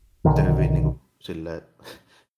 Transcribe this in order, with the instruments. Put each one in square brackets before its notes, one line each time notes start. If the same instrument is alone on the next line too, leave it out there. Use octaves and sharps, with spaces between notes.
[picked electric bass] B1 B2 D3 D#3